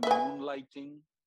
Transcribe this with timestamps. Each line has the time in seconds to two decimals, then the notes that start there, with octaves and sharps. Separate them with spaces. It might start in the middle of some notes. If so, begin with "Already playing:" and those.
0.03 E5
0.07 B4
0.11 G#5